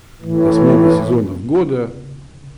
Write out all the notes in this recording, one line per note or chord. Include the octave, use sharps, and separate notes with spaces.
A2 E3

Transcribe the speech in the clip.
за сменой сезонов года,